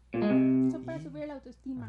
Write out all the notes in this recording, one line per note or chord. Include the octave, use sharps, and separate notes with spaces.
A#2
G#3
C3